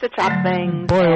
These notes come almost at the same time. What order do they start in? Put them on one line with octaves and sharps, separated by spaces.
G#2 A3 D3 F#3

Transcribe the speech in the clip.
to chop things, and boil